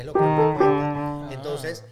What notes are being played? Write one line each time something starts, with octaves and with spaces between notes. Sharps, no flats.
D#3 G4
A4
D3 G4